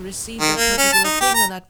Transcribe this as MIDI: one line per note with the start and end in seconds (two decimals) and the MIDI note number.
0.40 0.52 51
0.58 0.74 58
0.78 0.90 61
0.93 1.01 81
1.04 1.16 63
1.21 1.31 67
1.35 1.45 82